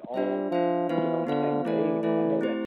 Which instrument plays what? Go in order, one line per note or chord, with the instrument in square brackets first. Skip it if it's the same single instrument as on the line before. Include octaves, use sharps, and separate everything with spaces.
[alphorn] G3 [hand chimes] D4 F4 C5 E5
[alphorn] F3 [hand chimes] D4 F4 C5 E5
[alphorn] E3 [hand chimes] B3 F4 C5 F5
[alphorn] D3 [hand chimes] B3 F4 C5 F5
[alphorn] E3 [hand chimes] A3 E4 A4 D5
[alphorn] E3 [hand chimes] A3 E4 A4 D5
[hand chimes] A3 C4 E4 G4 C5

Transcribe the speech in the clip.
all get on the same page. And I know that's